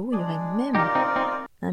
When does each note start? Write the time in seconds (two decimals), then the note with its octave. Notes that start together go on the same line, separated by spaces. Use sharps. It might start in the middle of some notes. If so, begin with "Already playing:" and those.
0.12 G#3 D4 G#4 D5
0.75 D#4 F4 G4 A#4 D5
0.95 C4 D#4
1.16 C4 D#4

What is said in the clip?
où, il y aurait même un